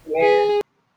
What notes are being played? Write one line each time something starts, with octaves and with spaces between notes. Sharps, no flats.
G#4